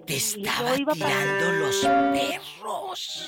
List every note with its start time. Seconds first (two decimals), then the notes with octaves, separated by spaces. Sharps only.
1.01 G3
1.82 C#4 F5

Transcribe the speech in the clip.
Te estaba tirando los perros.